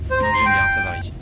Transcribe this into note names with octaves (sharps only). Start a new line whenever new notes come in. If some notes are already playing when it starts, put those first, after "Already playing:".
C5
A#5
C6
G5